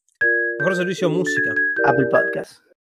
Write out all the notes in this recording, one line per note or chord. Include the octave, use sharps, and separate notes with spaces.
F4 A#4 D5 G#6
G6
D4 F#4 A4
A6
G#6
G#6
E4 G4 A#4 D5 G6
G#6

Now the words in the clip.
Mejor servicio de música. Apple Podcast,